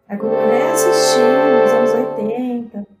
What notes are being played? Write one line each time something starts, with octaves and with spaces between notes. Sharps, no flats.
D3 A3 C4 G4 A4 C5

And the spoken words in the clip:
Aí quando eu reassisti, nos anos 80,